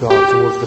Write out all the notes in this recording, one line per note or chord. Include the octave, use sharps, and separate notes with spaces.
G4